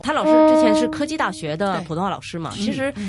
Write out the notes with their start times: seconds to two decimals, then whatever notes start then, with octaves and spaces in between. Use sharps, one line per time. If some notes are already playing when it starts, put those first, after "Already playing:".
0.23 D#4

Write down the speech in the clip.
潘老师之前是科技大学的普通话老师嘛，其实